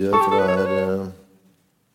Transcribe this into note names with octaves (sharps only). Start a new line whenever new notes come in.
A4 A5 C#6
G4
A4
B4
C#5
B4
C#5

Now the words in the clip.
gjøre, for det er uh,